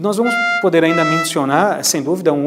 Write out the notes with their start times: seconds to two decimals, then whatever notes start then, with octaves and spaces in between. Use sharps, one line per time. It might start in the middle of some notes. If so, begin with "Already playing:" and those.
0.25 F5
0.89 E5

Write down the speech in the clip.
nós vamos poder ainda mencionar, sem dúvida, um